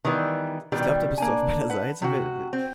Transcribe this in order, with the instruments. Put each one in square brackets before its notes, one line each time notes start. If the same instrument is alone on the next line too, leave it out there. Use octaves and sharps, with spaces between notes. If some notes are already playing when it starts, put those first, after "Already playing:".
[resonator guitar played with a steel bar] D#3 E3 G3 B3
B2 D#3 G3 G4
A#3 D4 G#5
B4 F#5
C3 F#4
C4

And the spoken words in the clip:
ich glaube, da bist du auf meiner Seite.